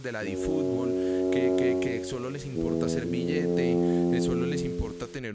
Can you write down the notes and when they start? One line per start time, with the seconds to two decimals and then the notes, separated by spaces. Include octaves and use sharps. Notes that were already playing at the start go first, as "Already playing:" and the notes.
0.23 F#2
2.55 E2
3.02 F2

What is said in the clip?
de la DiFútbol, que, que, que solo les importa hacer billete, que solo les importa tener